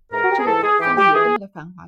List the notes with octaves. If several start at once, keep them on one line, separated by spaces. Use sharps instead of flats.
G#2 E3 A#4
F#4
G4
G#4
G#2 E3 A4
G#4
G#2 E3 G4
G4
E3 G#4